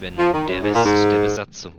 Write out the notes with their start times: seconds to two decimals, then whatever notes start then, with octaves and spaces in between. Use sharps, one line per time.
0.18 F3
0.33 D#3
0.47 F#2
0.62 G#2
0.74 A#2
0.84 G#2